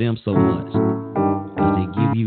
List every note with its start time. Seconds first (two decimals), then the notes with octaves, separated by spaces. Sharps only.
0.32 A2 F#3 A3 C#4
0.74 A2 F#3 A3 C#4
1.16 G2 D#3 G3
1.56 G2 D#3 G3
1.97 C#3